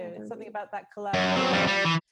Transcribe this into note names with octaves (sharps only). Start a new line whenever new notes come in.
F#2
F#3 C4
F2 G3
G3
E3